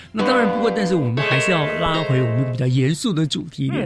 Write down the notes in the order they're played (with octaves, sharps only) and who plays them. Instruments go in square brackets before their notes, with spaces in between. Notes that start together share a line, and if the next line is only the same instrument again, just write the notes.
[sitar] G2 [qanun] B3
[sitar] G#3 A3 [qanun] C#5
[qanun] A#4
C5 A#5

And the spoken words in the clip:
那当然，不过但是我们还是要拉回我们一个比较严肃的主题一点。